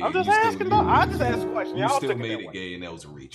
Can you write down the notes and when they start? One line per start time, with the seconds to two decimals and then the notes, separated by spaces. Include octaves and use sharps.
0.23 D4 F5
0.71 E2 C#3 D#4 E4 F#4
1.28 G#3 D#4 F#4 C#5 E5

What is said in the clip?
I'm just You still- asking, you- I just asked a question. You Y'all still took it made that it gay, and that was a reach.